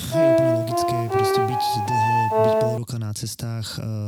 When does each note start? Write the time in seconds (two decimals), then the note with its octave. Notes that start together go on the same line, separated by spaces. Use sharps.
0.13 E4
0.70 F4
1.11 G4
1.50 G#5
1.89 A5
2.32 A3